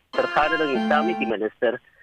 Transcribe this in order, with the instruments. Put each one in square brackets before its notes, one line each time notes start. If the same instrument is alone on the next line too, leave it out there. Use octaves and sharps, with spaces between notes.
[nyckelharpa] F4 [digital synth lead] C6
[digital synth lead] A3 [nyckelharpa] G5